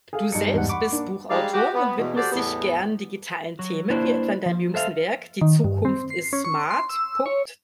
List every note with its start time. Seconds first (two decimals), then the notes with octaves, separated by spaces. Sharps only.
0.13 G#4 A4 F5
0.32 G2 D#4 C#7
0.53 E2 G#2 F#5
0.69 F#5 B5 C#6 D6
0.90 A#3 D4
1.29 G3 G#3 D#4 G4 D5 F5
1.53 F#4 G4
1.74 B3
1.97 E2 B2
2.16 F#4 G4 A4 C5 D5
2.32 E2 A2 G3 B3
3.59 F#3 F#4
3.90 A#3 D4 E4 B4 C5
4.46 F3
4.74 A4 C5 E5 F5
5.41 D#3
5.64 G2
5.85 C4
6.10 C7
6.33 C#4
6.45 C#6
6.71 C6
6.89 E6
7.26 C#5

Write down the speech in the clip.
Du selbst bist Buchautor und widmest dich gern digitalen Themen, wie etwa in deinem jüngsten Werk Die Zukunft ist smart. Punkt.